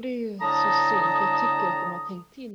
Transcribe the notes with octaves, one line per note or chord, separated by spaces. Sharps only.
A2 D3 A5 A#5 D#6